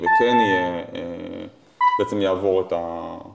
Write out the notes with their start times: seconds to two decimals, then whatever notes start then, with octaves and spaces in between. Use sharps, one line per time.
0.06 A5
1.81 B5